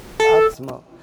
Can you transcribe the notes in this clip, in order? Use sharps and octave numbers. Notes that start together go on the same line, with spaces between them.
A4